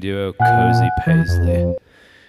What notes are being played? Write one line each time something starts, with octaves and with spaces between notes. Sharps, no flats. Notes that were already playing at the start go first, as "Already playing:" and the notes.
A#2 F#5 G#5 F#6
E3 G#6
F2
C5